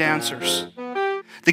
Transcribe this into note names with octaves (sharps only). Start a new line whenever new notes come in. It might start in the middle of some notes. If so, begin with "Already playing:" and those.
A#2 C#4
F2 G#2 F3 C4
B3
G4